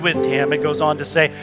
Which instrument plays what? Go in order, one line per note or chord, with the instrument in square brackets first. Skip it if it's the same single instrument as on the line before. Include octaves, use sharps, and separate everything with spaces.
[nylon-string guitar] C4 G4 A4